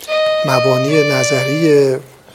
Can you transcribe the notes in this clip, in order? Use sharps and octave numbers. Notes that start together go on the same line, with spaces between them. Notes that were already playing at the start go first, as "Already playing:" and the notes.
D#5
D#5
D5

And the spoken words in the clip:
مبانی نظری